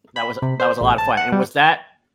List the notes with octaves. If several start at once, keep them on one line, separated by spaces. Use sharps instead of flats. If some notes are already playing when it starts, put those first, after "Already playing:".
B5
C3
C5
A1
A5
F#5
G3